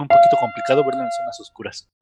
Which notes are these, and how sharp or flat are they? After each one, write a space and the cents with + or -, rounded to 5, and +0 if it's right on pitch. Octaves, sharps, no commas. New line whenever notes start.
F5 -30